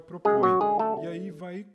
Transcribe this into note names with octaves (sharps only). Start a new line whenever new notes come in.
F#2 G#3 G#4
F#3 F#4
D3 G#3 G#4
A3 A4
A3